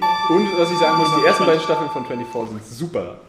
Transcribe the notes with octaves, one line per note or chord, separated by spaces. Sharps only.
A5 D6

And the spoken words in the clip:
Und was ich sagen muss, die dann ersten beiden Staffeln von 24 sind super.